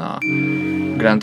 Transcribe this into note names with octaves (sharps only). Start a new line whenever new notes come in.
F#2 C#3 D#4 D7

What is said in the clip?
a Grant